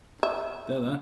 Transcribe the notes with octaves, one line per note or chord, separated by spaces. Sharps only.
E5